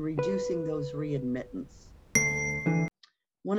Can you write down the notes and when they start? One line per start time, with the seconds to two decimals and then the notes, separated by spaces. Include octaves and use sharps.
0.19 B4
2.15 D2 A3 C7
2.66 D3 E3